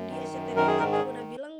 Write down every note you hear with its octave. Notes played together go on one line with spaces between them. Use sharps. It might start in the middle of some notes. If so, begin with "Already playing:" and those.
Already playing: F#2
D#3
F#2
D#3 A#4
G#4
G#2 A#4
G#4
D#3